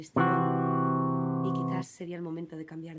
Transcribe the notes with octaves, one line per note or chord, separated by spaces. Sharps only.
C3 E3 C4 F#4